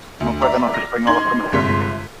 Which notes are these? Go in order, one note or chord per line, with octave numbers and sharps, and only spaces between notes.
D2
D5 E5 A#5 D6
F6 A#6
D#4 C6 G#6 F#7
G1 C3 G#3 C6 B6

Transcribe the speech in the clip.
uma colega nossa espanhola farmacêutica.